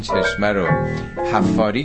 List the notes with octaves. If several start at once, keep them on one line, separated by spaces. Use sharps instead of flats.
A#4 B4 C#5 D5 E5 B5
F6 G6 C#7
D#1 C5 G#5 C#6 A6 B6
F4 C5 G#5
F#2 A2 D#3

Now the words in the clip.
چشمه رو. حفاری